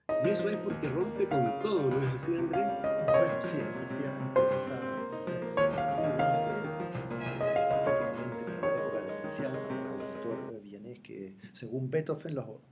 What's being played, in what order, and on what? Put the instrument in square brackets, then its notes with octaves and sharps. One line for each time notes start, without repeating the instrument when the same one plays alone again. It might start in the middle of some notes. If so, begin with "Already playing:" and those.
[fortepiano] D#4 [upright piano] D#5
[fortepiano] F3
F3
D#4
D#2
D#2
A#3
G3
[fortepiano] C#3 [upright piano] F5
[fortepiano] C#3
F4
G3
C#2
C#2
C#2
C3
[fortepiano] C#4 [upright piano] F5
[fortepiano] G3
[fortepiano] C#3 [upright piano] D#5
[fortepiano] G3
[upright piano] D#5
[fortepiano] C4 [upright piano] C#5
[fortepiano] A#2
F3
A#2
C3
C3
G3
C3
[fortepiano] G2 [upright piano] C5
[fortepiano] G2
C4
C4
A#3
D#4
F3
A#3
[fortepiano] D#2 [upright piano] C#5
[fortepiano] D#2 [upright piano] F5
[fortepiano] C#3
[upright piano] D#5
[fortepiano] D#2
[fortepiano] D#3 [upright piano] F5
[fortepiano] A#3
A#3
D#3
F3
C2
A#2
C2
[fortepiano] G#3 [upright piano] D#5
[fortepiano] G#3 [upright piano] F5
[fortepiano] C#2 [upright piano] D#5
[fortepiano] C#3 [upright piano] C#5
[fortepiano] A#2
A#2
A#3
F3
[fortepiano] D#3 [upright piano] C#5
[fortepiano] G#3
D#4
G#3
D#3
C3
G#3
C3
G#3
G#3
G#3
C3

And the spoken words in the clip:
Y eso es porque rompe con todo, ¿no es así, Andrés? Eh, bueno, sí, efectivamente, esa, esa, esa fuga que es eh, estéticamente para la época demencial, para un auditor eh, vienés que según Beethoven